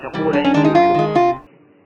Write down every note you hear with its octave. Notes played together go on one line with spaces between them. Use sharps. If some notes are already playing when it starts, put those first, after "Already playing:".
C3 E3 G3
F#2 D4
C#4
D#3 G#3 D4
D#4
F#2 F4
D#3 G#3
C3 F4